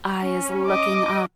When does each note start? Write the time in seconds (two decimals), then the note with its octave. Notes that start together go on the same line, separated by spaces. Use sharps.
0.22 C#4
0.66 D#5 D6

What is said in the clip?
eyes looking up